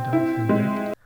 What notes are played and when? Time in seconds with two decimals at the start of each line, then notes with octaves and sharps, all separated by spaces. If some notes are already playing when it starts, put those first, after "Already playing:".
Already playing: C4
0.13 E4
0.49 G#3